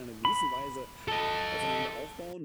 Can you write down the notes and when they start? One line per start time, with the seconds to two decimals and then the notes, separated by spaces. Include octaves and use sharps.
0.25 B5
1.08 A4 D#5